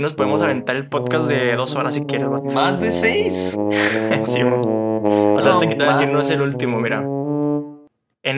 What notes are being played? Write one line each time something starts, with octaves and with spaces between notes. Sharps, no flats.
G#2
B2
D3
C#3
C#3
F2
F#2
G#2
A2
B2
A2
G#2
A2
C#3
B2
C#3
D3